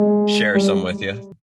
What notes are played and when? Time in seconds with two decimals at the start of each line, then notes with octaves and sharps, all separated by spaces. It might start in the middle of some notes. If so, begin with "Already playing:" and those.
Already playing: G#3
0.55 G3